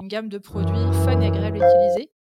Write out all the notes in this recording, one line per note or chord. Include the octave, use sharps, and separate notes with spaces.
F#2 E3
C5 F5